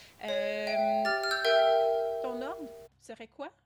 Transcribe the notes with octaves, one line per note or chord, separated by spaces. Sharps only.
C#5
E5 G5
G4 F6 A6
F6
E6 G6
A#4 E5 G5